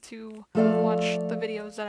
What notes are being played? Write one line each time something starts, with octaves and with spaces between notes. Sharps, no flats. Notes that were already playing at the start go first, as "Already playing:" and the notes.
F3 A3 A4 D5 F5